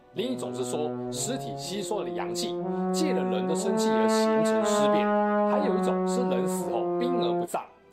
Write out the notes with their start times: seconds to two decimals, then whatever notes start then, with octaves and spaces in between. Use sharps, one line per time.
0.16 B2
1.14 C#3
1.65 F3
2.63 F#3
3.62 A3
4.61 G#3
5.60 F#3
6.59 F3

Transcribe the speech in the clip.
另一种是说尸体吸收了阳气，借了人的生气而形成尸变，还有一种是人死后兵而不葬，